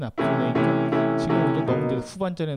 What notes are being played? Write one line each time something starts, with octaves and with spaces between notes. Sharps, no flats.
C3 E3 A3 C#4 E4
C3 E3 A3 C#4 E4
C3 E3 A3 C#4 E4
C3 E3 A3 C#4 E4
B2 F#3 A#3 D#4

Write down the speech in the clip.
나쁜 애인가? 지금 오히려 너무 이제 후반전에